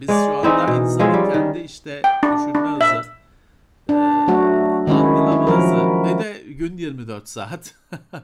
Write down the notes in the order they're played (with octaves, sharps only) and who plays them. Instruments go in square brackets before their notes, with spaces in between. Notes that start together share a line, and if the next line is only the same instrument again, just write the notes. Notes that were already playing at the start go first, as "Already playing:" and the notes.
[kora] G#3 C#5 D5
E3 C4 D#4 D#5
B2
F3 G#3 C#4 A4
G3
D#3
[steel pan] G5
D4
D4
E5
[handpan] D4
F#3 A3 F#4
D#3 G#3 C#4 E4
E4
F3 F#3 A#4